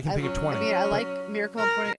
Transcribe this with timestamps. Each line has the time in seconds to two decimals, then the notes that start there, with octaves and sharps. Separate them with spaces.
0.18 F#3 C#4
1.57 A#4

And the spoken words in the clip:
can think of twenty. I mean, I but- like Miracle on, 40,